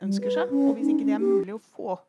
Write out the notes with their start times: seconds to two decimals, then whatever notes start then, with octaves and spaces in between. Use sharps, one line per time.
0.03 G3
0.21 B4
0.50 C#4
0.80 D#4
1.04 C#4
1.20 G4